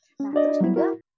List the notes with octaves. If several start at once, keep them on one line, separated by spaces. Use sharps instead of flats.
C#4
D4 F#4 D5 D#5
F#3 G3 B3 E4
E4 F#4 A#4